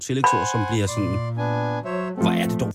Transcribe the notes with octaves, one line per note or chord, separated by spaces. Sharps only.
C5 F#5 G#5 B5
A#2 D5 C6
B3 D4 G#5
F#3 C5 C#5 E5
F3 A3 C4 A4